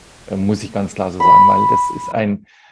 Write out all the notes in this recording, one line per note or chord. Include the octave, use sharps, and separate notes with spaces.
B5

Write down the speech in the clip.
Äh, muss ich ganz klar so sagen, weil das ist ein,